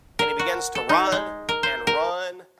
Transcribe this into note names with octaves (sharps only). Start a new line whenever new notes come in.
A#4
F#4
A4
D#4
G#3
A#4
C5
A#4